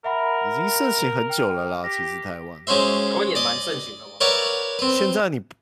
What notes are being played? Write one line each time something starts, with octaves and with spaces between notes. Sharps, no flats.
A#4 E5 F#5 B5
G5 F6
G4 A#6 B6
G#3 C#4 F#4 C5 E5
D5 D#5
A#4 B4 C#5 D5 E5 F#5
C4 B4